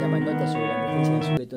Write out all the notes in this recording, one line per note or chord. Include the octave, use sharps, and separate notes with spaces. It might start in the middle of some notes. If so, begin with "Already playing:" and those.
Already playing: D#3 G#3 A#4
B3
B3 C#5
D#3
D#3 E5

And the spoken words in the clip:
llama Nota sobre la emergencia del sujeto